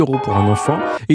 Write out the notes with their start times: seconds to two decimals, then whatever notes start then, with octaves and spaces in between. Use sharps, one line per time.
0.13 G#4 G#5
0.30 F#5 G5 A5 C#6
0.52 D6
0.65 D#4 A#4
0.79 F4 F#4 B4 D#5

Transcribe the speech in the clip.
euros pour un enfant. Et